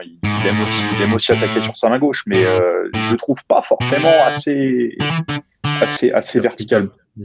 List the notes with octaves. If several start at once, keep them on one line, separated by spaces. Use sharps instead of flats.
G#2
A2
G#2
A2
G#2
A2
G#2
A2
A2
G#2
A2
B2
C3
D3
D3
E3
D3
D3